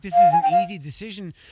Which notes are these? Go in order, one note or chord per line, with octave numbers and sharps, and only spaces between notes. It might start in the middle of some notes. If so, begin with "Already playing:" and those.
F5
G#5
G5
F5